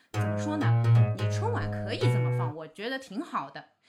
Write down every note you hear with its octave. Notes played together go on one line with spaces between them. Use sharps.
G#2
A#2
A#2
G#2
G#2
B2